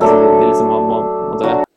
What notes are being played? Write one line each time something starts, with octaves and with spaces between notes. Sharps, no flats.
F#3 A3 D4 A4
F#3 D4 F#4